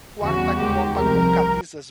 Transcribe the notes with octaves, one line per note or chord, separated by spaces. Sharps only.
E2 C#3 E3 G3 F#4
D#2 D#3 G#3 G4
C2 C3 F3 G#3 A#4